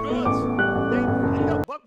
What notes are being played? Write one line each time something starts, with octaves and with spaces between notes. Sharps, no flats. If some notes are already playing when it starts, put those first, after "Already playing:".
Already playing: A2 C#6
B3
A1 D6
B3
G3 F#6
A1
B3
A1
F#1
D3